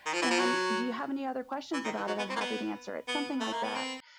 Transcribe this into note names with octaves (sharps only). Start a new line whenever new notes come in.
D#3
F3
E3
F3
F#3
E3
D#3
E3
F#3
B3
C4
A#3
B3
B3
A3
A#3
B3
C4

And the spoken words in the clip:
And do you have any other questions about it? I'm happy to answer it. Something like that.